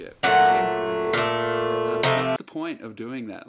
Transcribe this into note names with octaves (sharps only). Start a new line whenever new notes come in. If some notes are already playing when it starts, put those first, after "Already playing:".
A#2 F#3 A3 F#4
A#2 A3
C3 F3 A3 D#4